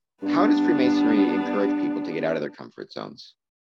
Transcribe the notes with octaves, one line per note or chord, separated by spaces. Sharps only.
G2 B3 D4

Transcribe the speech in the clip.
how does Freemasonry encourage people to get out of their comfort zones?